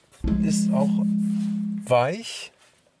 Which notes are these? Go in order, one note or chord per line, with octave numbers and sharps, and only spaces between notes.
F3 G#3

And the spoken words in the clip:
ist auch weich.